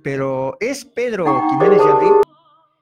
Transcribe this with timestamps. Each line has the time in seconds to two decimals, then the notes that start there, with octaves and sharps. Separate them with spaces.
1.25 D4 D#4 F#5 G5 A#5 C#6
1.39 G5
1.60 G4 G#4 A#4 C5 D5 D#5
1.79 A4 C5 A5
2.02 G4 G#4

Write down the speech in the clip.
pero es Pedro Jiménez Abril